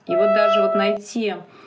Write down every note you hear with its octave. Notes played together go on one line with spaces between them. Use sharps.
E5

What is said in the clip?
И вот даже вот найти